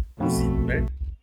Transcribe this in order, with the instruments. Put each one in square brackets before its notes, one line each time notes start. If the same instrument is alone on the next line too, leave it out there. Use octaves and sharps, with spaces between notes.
[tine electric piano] F2 B2 F3 [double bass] A3